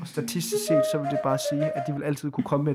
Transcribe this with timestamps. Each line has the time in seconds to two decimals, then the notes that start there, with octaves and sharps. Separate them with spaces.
0.52 G#4
0.67 D#5
1.04 F5
1.14 D#5
1.29 D#5
1.44 D5
1.60 D#5
1.75 F5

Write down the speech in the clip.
Og statistisk set, så vil det bare sige, at de vil altid kunne komme med